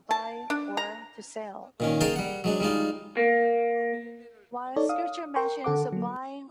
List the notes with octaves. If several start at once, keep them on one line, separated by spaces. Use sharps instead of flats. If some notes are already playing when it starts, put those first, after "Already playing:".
A5
D4
A#5
A#2 D#3 C#4
G#4 A#4 D#5 F5 G5 A5
G3 F#5
F#3 G#3 D4
G3 G#3 D#4 F4
A#3
D#4 A4 C#5 D5
F5 D#6
A#4 G5 C6 C#6
D3 A4 F#5 D6
F#3 A#3